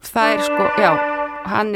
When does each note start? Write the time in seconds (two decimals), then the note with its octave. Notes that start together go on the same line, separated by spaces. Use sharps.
0.19 D4 B4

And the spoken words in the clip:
það er sko, já hann